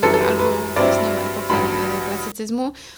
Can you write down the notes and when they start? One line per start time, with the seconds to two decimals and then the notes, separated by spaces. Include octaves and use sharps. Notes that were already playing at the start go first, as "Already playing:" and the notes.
0.03 F#2 E3 G3 A4
0.14 A4
0.21 B4
0.39 B4
0.76 G2 F#3 C4 E4 D5
1.50 A1 G2 F#3 B5